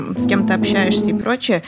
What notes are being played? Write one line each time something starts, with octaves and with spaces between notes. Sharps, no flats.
A2 E3 B3
A3
G#3
A3
G#3